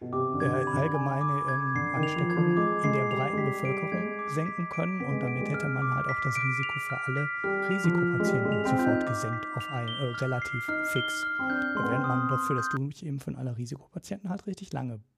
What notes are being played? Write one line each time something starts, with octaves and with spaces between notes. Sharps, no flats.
B2
C3 D6
D3
G#6
D3
C3
B5
D3
G#5
D6
G#6
D3 C7
D#3
F7
F3
G#6
F3
G#3 D6
G#3 C7
G3 F7
G#3
G3 B6
G3 D7
G#3 G#6
D6
B6
D7
B3 B6
G#3
B3 D7
G3
G#3
F6
D6
B6
D7
F7
F6
B6
G3 F6
F7
F3
F6
G#3
G3 B6
G#3
F7
C4
F4 G6
D#4
D6
B6
F7
G7
F6
C7
D#4 F6
G7
F6
C4
D4 G6
G#3 C6
B3
C4
D#6
C6
G6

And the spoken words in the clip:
äh, allgemeine ähm, Ansteckung in der breiten Bevölkerung senken können und damit hätte man halt auch das Risiko für alle Risikopatienten sofort gesenkt auf ein relativ fix. Während man dafür das Durchimpfen aller Risikopatienten halt richtig lange